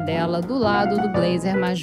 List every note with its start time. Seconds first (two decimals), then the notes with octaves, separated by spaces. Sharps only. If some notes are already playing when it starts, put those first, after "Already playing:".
Already playing: F5
0.11 A#1 A#2 F#3
0.62 C2 A#2 F3
0.74 F#5
0.85 F5
0.98 F#5
1.14 C2 B2 G#3 D5
1.54 B4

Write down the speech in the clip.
dela do lado do blazer mais